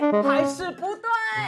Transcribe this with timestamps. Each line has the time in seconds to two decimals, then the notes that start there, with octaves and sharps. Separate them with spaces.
0.01 D4
0.12 G#3
0.23 C#4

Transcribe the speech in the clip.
还是不对！